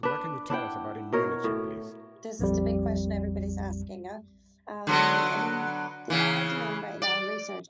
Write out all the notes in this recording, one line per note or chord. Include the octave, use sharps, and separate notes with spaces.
D4 B4
D4 E4 F#5 G5
B2 A#4 C#5
A2
A#1 F2 G3
D3 F#3 B3
C#3 E3
D5